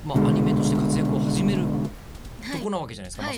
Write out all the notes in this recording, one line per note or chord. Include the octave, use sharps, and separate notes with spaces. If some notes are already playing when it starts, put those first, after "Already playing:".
C2 B2 D3 G#3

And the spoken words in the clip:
まあ、アニメとして活躍を始めるとこなわけじゃないですか、はい。